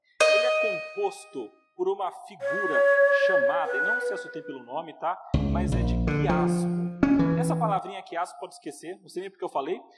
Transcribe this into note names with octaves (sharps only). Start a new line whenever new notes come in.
D#5
C#5
B4
C#2
A#1
D3
F3
C#4
E3